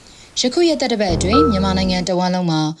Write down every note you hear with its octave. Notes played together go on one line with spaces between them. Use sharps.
E1
A#4